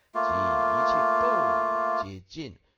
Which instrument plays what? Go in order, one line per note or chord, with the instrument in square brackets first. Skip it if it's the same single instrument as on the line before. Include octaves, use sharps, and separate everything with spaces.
[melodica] A3 A#3 F4